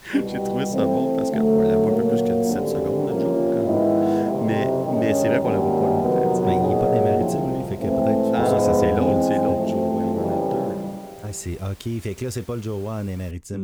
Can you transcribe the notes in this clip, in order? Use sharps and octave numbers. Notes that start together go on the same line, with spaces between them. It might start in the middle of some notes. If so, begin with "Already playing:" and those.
C2 B2 G3
E3 A3 C4
D3 F#3 A3
A#2 F#3 A#3
G#1 F#2 D3 G3 C4
C3 F3 A#3 C#4 F4
G#2 D#3 G#3 B3 E4
F#1 F2 C3
G2 D#3 G#3 C#4
G#1 F#2 D#3 G3 A#3
F2 C3 D#3 F#3 B3
A#2 F#3 A#3 D#4 G#4
C2 C3 F3
G#2 E3 A3 C4
G#2 F3 G#3 B3
E3 G#3 C4
E2 C3 F3 A3 C4
F#1 F2 C#3 E3 G3